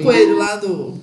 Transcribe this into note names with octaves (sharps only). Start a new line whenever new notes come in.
E4